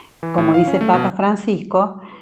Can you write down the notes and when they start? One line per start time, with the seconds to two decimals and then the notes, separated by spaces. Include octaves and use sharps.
0.23 E3
0.38 A2
0.54 F5
0.67 C#4
0.81 A3
0.93 B2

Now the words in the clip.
como dice el Papa Francisco,